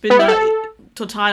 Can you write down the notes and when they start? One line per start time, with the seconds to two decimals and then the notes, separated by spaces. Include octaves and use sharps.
0.10 B3
0.19 E4
0.28 A4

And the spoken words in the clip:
bin da total